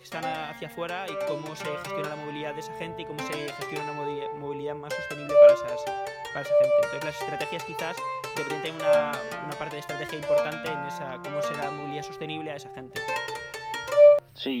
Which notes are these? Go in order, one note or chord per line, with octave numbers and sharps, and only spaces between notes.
A#3
C4
A#3
A3
G3
D4
E4
A3
G3
F3
G3
A3
C4
E4
F4
G4
A4
C5
E5
D5
F4
A4
G4
A4
A#4
D5
D5
A#4
A#4
G4
A4
A4
A#4
C5
A4
A#4
G4
E4
D4
A#3
A3
F3
A3
F4
F4
E4
D4
A#3
A#3
F3
G3
A#3
A4
G4
A4
C5
A#4
A4
A#4
A4
A#4
C5
D5